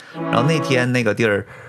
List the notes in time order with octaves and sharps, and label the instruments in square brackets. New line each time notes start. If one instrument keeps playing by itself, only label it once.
[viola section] E3 C#4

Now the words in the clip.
然后那天那个地儿，